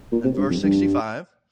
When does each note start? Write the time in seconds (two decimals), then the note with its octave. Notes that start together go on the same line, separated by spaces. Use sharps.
0.12 A#2
0.24 C3
0.37 G2
0.50 F2
0.63 G2